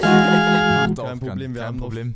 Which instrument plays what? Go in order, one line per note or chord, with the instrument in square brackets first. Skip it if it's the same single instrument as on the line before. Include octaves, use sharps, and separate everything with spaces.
[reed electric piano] E3 G#3 F#4 [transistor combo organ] G#4 F5